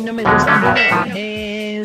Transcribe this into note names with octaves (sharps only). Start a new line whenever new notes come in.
D#2 B2 D3 F#3 G#3
D3 F#3 A3 C#4
G2 B2 F#3
A#4 C5 C#5 E5 F#5
A2 D#3 F3